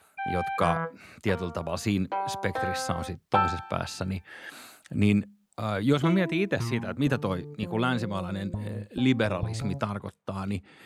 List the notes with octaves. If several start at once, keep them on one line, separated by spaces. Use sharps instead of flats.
G5
E3
A#3
G3
C4
G5 A5 E6
E4
A#2
D3
F3
G#2
C4
G2
A2
C#3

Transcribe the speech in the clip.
jotka tietyllä tavalla siinä spektrissä on sitten toisessa päässä, niin, niin Äh, jos mä mietin itse siitä, että mitä toi niin kuin länsimaalainen äh, liberalismi tarkoittaa, niin,